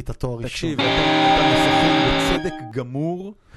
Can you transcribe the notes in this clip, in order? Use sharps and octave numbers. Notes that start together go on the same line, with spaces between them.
C#4 D#4 G4 G5 G#6